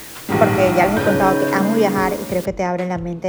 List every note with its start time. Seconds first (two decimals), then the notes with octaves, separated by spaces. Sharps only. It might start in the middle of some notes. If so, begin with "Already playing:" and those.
0.29 A#1 G#2 D#3 G3
0.97 C#3 D#4 B4 G6
1.56 G#3 A#3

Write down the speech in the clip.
Porque ya les he contado que amo viajar y creo que te abre la mente